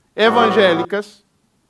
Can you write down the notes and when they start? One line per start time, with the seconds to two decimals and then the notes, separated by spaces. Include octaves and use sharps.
0.24 A2 G3 B3 F#4
0.39 G4
0.49 F#4